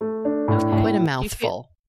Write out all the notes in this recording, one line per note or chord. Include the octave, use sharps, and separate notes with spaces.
A3
D4
A2
A2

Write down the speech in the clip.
Okay. Quite a Do you feel- mouthful.